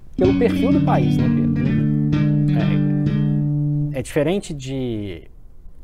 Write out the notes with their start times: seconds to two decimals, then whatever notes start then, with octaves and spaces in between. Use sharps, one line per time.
0.18 C4
0.24 F#2 C#4
0.49 D4
0.56 C#4
0.71 D3
0.87 B3
0.94 C4
1.02 B3
1.18 F#2 A#3
1.56 A#3
1.65 D3 A3
2.12 D3 G#3
2.48 F#3
2.59 D3 G3
3.06 D3 G#3